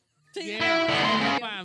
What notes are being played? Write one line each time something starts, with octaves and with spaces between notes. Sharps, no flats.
E4
D3 B3
A3 C6
C#3